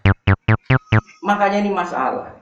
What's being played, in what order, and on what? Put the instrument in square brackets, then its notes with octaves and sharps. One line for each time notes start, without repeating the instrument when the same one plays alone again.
[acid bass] G2
G2
A2
C3
A2